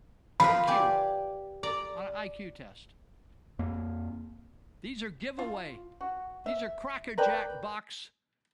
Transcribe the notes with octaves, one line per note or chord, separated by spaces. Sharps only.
F3 A#4 B4 B5
G4 D5 G#5
D5 A#5
F2 A#3
F4
F#4
E5
A#4 B4 D5 G5